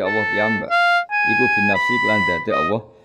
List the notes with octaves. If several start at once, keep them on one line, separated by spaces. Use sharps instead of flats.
A4
F5
G#5
B5
D#5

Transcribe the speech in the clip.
Allah piyambak. Iku bin nafsi kelan dadi Allah